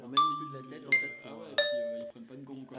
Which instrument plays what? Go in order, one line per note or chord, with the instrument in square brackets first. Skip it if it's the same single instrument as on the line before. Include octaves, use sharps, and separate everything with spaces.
[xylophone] D6
C7
D5